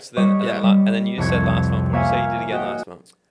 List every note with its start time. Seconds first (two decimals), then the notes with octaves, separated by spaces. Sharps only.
0.16 G3 C#5 D#5
0.63 G3
1.18 C2 F2 C#5 A5 C#6 G#6
1.93 A#3 C#5 E5 F5 G#5
2.52 F#4 D#5 G5